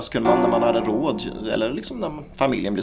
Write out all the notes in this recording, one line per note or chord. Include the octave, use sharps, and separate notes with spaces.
F#3 D4 F4